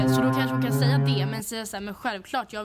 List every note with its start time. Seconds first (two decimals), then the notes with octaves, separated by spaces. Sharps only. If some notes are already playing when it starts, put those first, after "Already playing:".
Already playing: C3
0.65 C#3